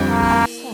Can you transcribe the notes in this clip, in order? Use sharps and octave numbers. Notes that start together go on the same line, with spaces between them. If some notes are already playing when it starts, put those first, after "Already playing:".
Already playing: F2 D3 G3
A#3